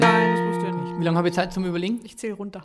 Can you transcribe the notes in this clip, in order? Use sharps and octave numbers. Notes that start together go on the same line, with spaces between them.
F3 A#4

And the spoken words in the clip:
Nein, das wusste er nicht. Wie lange habe ich Zeit zum Überlegen? Ich zähle runter.